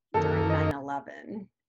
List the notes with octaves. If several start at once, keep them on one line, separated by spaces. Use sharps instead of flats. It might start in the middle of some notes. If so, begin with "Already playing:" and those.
F#2 D#3 A#3 A4
D#5